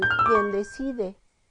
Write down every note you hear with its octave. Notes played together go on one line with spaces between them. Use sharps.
G6
F6
E6
D6
C#6